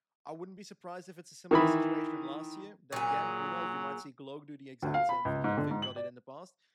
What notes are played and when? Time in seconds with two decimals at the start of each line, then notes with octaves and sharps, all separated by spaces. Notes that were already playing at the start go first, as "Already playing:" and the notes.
1.51 D#3 E3 B5
2.92 A#2 F#3 G#4
4.82 D2
4.94 F5
5.09 B5
5.25 C#2
5.44 G#2
5.58 D3
5.71 G#2
5.82 F#7
5.96 D5